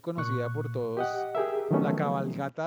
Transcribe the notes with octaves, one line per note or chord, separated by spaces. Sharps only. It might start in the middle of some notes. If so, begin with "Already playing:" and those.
A#2 C#6 F#6
G4 D#5 F#5
G4 G#4 A#4 E5
D#3 F3 F#3 A3 B3 C#4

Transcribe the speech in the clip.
conocida por todos, la cabalgata